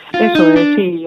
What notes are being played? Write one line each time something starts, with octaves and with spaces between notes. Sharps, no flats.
F4
D#4
D4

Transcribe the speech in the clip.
Eso es, sí.